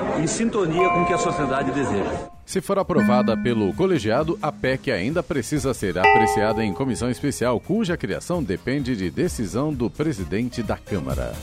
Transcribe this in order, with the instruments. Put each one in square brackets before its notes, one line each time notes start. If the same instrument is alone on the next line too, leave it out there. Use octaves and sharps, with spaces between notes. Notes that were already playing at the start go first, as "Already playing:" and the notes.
[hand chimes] F5 C6 D7
[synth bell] G#3 F#6 A6 D7
[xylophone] G#4 G5 A5 B6